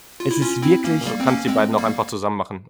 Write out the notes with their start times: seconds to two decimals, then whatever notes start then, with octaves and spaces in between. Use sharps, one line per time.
0.20 F4
0.31 E4
0.42 C#4 F4
0.62 C4 E4
0.84 A#3 C#4
1.06 G3 A#3
1.20 C4
1.27 A#3 C#4
1.48 G#3 C4
1.78 G3 A#3